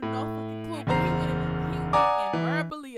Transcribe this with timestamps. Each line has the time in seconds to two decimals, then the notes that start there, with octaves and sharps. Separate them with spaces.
0.02 A2
0.87 F#1 E2 C5 A#5 C7
1.93 D5 F#5 G#5 A#5 D6 D#6
2.33 E3